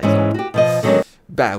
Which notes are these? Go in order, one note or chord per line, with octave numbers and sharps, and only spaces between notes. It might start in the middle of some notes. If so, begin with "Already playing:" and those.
G#2 E3 G#3 B3 C#4
F#4 G4
B2 F3 D#5
D3 D#3 F#3 G#3 B3 C#4